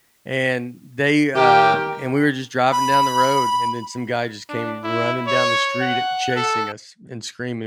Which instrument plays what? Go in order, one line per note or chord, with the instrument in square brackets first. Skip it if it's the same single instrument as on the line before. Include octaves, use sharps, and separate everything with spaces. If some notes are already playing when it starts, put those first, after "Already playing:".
[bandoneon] D#3 A#4 G5 [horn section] G4
[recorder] B5
[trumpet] D4
E4
C#5
F#5
A4